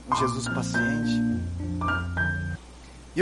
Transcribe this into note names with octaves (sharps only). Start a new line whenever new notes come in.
C6
A#2 D6
F3 C4 F6
A#2 G6
A#3 D4
F2
F3 D4
D6
F2 F6
D3 F3 G6